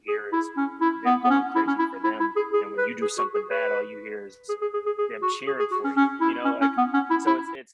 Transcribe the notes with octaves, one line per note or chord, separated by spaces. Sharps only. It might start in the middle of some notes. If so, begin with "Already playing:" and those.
G#4
E4
C#4
E4
B3
B3
C#4
E4
C#4
E4
E4
E4
G#4
G#4
B4
G#4
F#4
G#4
B4
G#4
G#4
G#4
G#4
G#4
F#4
G#4
G#4
F#4
C#4
C#4
E4
C#4
C#4
B3
C#4
E4
E4